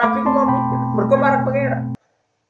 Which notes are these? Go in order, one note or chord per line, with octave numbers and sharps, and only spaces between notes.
A3 B5 D6
C4 A5 C6
B2 G5 B5
B2
A3
C4
B2
B2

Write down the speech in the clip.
Nabi ku mau mikir, mereka para pangeran.